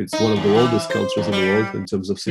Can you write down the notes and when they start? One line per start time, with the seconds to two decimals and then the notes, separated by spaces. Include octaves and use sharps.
0.13 D#4
0.36 D#2
0.55 E3
0.90 C5
1.17 E2
1.32 G3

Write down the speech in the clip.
It's one of the oldest cultures in the world in terms of mm-hmm.